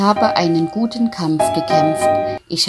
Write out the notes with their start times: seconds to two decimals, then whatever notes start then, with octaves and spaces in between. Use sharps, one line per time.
0.16 D#5 G5
1.39 E5 G#5
1.70 D#5 G5
2.01 D#5 G5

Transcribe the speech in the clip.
habe einen guten Kampf gekämpft, ich